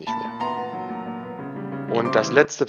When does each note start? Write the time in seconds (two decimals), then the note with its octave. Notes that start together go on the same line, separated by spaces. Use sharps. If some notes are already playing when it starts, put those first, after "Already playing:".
0.07 A#2 A5 B5
0.24 A#2
0.40 B3 A#5 C6
0.56 B3
0.73 F#3
0.89 A#2
1.06 A#2
1.23 B3
1.39 C#3
1.56 G3
1.72 C#3
1.88 G3
2.05 C4 C6 D6
2.22 E3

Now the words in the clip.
nicht mehr. Und das letzte